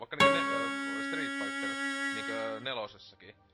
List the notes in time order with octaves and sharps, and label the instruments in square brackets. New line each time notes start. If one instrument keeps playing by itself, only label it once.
[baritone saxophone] C#4 [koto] C#5